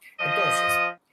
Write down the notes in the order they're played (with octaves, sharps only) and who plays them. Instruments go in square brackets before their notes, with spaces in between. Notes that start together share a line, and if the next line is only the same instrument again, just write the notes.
[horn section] F3 D#5